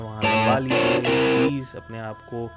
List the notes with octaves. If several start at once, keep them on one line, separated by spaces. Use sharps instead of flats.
A2 C#5 A5
D4 F4 A#4 C5 C#5
C4 E4 A#4 E5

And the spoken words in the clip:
वहाँ लगवा लीजिए। प्लीज़ अपने आप को